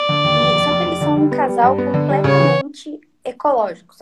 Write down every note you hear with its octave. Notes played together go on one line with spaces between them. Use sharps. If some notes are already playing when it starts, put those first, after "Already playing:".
Already playing: D5
D3
D#2
F1
F1
F1
F1
D3
G3
B3
G3
G2
B3
D3
G3
C#3 C#5
E3